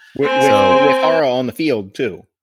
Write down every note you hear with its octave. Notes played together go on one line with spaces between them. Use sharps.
C4 G#5